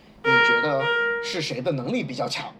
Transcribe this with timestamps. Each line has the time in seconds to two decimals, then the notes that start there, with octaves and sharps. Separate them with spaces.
0.25 A#4
0.80 A#4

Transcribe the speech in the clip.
你觉得是谁的能力比较强？